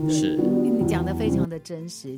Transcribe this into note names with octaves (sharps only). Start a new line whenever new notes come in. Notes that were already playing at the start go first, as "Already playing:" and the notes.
Already playing: D#3
G3 B3 D4 F#4
E2
C3 E3 G3 C4